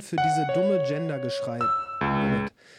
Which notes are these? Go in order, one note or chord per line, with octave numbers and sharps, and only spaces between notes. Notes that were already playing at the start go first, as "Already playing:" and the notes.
F#5
C#5
E6
C#2